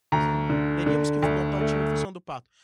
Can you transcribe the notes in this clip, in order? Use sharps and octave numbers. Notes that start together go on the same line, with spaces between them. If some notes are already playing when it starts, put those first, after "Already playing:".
D2 A#5
D3
D3
D2
A3